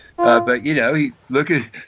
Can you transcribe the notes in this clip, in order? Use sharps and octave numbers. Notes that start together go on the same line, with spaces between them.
F4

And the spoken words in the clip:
Uh, but you know, he look at